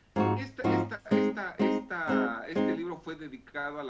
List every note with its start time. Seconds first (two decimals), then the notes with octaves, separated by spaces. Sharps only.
0.16 G#2 F3 C4 D#4 F#4
0.64 G#2 F3 C4 D#4 F#4
1.11 G#3 C4 D#4
1.59 G#3 C4 D#4
2.07 G#3 C4 D#4
2.55 G#3 C4 D#4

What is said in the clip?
Esta, esta, esta, esta, este libro fue dedicado al